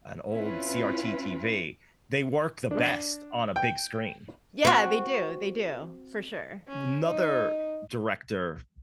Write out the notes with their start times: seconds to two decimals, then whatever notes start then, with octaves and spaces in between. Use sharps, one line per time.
0.31 C4 C#4 E4 F4 B4
2.71 D4
3.56 G5
4.65 C4 F#4
6.68 C#4
7.05 D#4